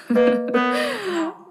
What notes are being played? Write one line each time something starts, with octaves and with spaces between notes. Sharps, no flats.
A#3 B4 D#5
B3 A#4 C#5